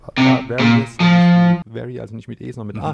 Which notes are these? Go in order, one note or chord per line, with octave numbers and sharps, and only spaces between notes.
C3
A#2
F3